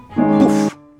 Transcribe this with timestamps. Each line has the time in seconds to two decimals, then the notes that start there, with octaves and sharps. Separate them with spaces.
0.16 D#3 G#3 C#4